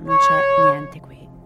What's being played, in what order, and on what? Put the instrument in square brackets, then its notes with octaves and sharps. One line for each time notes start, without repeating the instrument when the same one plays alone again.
[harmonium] C#5